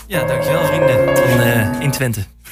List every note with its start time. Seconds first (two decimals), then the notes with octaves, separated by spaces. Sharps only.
0.14 D#3 C5
0.23 C#5
0.29 G1 C5
0.40 C#5
0.44 G1 C5
0.57 G2 C#5
0.65 C5
0.73 F3 C#5
0.82 C5
0.88 C#3 C#5
0.98 C5
1.03 F3 C#5
1.16 E1 C5
1.32 B2 C#5
1.47 B2
1.62 E2